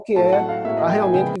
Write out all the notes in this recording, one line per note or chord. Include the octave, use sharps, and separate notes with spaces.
A2 F#3 A3 A5
F#5
F5
A2 F#3 A#3 E5
D#5
G5
G#5
C#3 F3 G#3 B3 G5